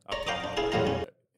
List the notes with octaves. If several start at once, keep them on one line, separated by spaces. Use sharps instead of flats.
C#5 D5 A#5
F5 G5 A#5 D6 D#6
D4
E4 G#4 F5 A5
E2 A2 G3 F5 A#5
C#4